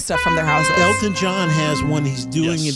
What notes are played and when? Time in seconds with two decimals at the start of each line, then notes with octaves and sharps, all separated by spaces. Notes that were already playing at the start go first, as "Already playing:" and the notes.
0.11 D2 B4
0.30 C4
0.46 D3 C5
0.63 F#3
0.82 G2
0.99 B3
1.15 D3 C5
1.33 F#3
1.51 C2
1.67 C4
1.84 B2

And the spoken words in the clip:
stuff from their houses. Elton John has one. He's doing Yes.